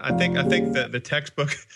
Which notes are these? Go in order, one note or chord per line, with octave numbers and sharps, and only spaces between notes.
F1 F5
D#2 C#3 G3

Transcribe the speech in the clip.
I think I think the the textbook